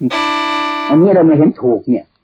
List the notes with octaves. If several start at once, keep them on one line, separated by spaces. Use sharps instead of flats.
D4 E4